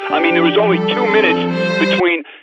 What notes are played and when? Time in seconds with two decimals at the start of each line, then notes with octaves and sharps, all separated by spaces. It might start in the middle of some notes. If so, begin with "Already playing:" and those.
Already playing: G4
0.10 D4
0.30 F3
0.51 F3
0.70 G3 A4
0.91 D4
1.10 C4
1.30 F3
1.50 G3 C5
1.71 G3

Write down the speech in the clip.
I mean, there was only two minutes between